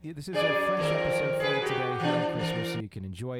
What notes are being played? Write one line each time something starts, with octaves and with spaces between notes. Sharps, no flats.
F#2 G#4 D5
F2 D#3 A#4
G#4 B4
F#4 G4
E3 D4
E3 A#4